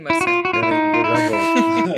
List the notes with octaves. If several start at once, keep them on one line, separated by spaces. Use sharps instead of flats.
E4
F#4
F4
F#4
F4
E4
D#4
F4
E4
D#4
E4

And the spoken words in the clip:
Marcelo. Pera aí que eu já volto.